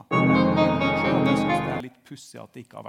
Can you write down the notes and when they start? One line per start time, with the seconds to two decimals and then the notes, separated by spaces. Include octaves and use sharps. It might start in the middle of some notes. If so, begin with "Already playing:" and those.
0.11 F1 F2 D#3 G#3 C#5
0.34 C5
0.57 D#4
0.80 C#4
1.03 F1 F2 D#3 G#3 C4
1.25 C#4
1.49 F4